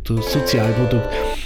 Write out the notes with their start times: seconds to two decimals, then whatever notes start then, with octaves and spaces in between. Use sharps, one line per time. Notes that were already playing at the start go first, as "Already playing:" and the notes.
0.17 F2 B3
0.27 C#4
0.33 C4
0.48 C#4
0.64 D4
0.72 G#2
0.79 G2
0.96 G#2
1.11 A2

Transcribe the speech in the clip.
Sozialprodukt.